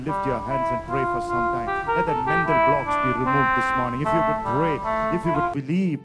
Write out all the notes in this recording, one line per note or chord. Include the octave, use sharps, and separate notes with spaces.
G3
E4
F4
F4
G4
A#4
A4
G4
E4
D4
C4
A3
G3
A3
E4
F4